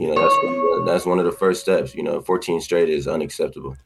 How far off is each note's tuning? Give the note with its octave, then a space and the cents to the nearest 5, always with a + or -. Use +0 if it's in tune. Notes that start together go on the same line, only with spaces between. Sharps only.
C#5 -15